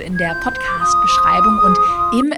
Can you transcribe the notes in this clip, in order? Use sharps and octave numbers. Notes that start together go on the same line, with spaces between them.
G#6
F4 G6
C5
D6
F4 D#6
C5
F4
G#4 C5
F4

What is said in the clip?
in der Podcast-Beschreibung und im